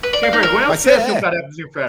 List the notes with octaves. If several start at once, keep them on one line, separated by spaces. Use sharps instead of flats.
B4
D5
F5
D#4
A#4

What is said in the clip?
Sem vergonha Mas você, é seu careca dos infernos.